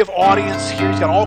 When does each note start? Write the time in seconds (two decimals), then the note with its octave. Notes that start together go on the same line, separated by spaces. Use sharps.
0.21 G2 C3 A3 E4
0.54 C5
0.78 G2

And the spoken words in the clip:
of audience here. He's got all